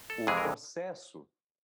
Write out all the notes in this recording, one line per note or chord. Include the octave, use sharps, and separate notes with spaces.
A4
F2 C3 E3 G#3 G#4
A#4